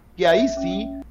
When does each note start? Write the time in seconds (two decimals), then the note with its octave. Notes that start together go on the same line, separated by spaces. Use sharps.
0.25 C#5 E5
0.57 C#4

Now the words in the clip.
que aí sim